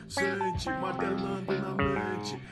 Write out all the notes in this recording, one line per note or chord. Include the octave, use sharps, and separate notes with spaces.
C#4
A5
C4
F2
C#2
C#3
G#2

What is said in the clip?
Sente, martelando na mente.